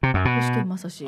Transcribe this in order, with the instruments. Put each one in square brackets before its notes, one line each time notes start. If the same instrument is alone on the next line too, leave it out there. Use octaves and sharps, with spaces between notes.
[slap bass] C3
F#2
B2